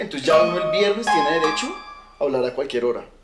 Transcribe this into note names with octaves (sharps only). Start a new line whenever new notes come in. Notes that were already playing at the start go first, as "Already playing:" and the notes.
D#5 C#6
G#5 C6
D6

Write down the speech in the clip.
Entonces ya uno el viernes tiene derecho a hablar a cualquier hora,